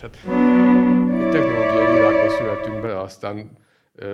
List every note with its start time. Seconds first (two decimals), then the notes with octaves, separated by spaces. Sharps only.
0.26 F#3 B3 D4
1.10 E4 C#5 D5